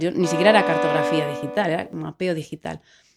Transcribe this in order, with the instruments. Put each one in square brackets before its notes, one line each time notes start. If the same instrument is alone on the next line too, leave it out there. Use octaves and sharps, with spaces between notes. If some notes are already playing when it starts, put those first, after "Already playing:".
[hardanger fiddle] B3 D4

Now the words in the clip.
Yo ni siquiera era cartografía digital, era mapeo digital.